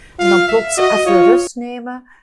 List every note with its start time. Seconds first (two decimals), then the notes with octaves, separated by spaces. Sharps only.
0.19 F4 F5
0.48 E5
0.77 F#4 D#5
1.06 F4 C#5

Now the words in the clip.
En dan plots even rust nemen.